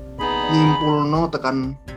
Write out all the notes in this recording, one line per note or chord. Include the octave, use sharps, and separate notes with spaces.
B3 D#4 G#4 B5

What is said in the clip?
nyimpulno tekan